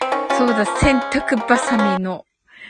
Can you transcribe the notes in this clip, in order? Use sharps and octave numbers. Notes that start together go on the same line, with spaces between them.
C4
D#3 C#4
G3 A#3 C#4 F4
C3 C#4
F3 A#3 C#4
C4
C#3 C#4
G#3
C3
G3 A#3
C#3 C4
D#4
C#4
F3 A#3
C#4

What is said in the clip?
そうだ、洗濯バサミの、